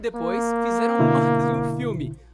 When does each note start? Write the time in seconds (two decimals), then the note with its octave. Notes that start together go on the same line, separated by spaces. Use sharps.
0.15 A#3
0.99 B2 D3 E4